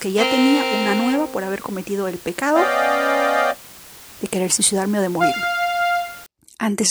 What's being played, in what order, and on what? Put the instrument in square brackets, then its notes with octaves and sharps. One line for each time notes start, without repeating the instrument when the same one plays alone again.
[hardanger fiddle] C4 A#4
[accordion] B3 C#4 D5 D#5 F5 G5
[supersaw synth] F5